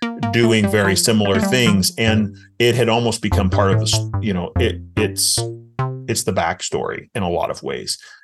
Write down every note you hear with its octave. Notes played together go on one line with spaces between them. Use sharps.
A#3
A#3
A3
G3
F3
G3
A3
G3
F3
G2
F2
G2
A2
A2
G2
F2
G2
A#2
C3